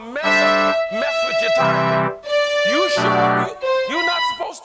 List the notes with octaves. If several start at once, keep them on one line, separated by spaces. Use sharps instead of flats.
G3 D4 A4 C5 E5
E5
C3 E3 G3 C4 G4
D5
B2 F#3 A3 D4 G4
C5
B5